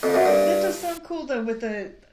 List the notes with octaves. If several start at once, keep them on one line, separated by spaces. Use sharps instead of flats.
F2
F#2
G2